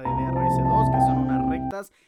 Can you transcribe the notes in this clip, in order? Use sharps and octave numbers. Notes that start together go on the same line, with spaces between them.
C2 A#5
F3
A5
C2
A5
C2
C3 G5
C3
C2